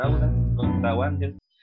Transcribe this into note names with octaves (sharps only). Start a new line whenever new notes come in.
A#1 B2
F#2 F#3 B3 D4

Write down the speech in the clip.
Audax contra Wander